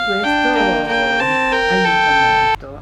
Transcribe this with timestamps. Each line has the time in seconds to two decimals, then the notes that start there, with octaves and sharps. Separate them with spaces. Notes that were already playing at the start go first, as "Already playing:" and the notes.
Already playing: F5
0.23 D4 G5
0.55 A#3 G5
0.88 A#3 G5
1.20 C4 A5
1.52 A#4 G5
1.85 A4